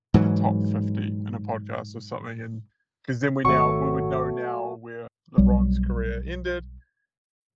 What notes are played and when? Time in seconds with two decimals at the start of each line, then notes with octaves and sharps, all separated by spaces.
0.14 G#2 E3 F#3
3.44 G#1 D#3 F#3 A3 C#6
5.38 B1 F#3 G3